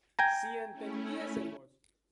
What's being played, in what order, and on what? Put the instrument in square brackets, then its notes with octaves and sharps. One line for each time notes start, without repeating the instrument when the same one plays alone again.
[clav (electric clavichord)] G5 G#5 A#5
[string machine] A3 C#4 E4